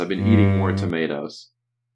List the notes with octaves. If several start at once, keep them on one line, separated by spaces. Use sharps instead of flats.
G2